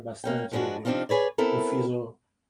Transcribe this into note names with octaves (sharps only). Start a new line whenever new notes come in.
A#3 C#4 G5
G2 F3 G#3 C4 D4 F#4
C3 F3 C4 D4 D#4 F4
G#4 B4 C#5 D5
B3 C4 E4 A4 A#4